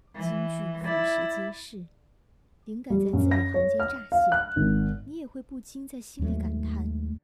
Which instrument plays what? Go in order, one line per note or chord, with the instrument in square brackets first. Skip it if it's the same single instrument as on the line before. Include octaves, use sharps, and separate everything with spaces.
[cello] E3
E4 D5
[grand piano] G3
F#2
A#6
C#5
F6
F5
F#6
G#1
[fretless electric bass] D#2 G#2 F#3 A3